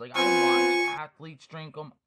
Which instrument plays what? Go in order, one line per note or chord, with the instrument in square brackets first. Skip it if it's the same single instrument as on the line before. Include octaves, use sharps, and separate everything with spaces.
[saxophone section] B3 C4 [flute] F4 [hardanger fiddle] G#5 [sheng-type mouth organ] C#6